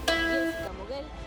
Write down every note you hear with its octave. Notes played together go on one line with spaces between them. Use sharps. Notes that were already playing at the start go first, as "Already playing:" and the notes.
E4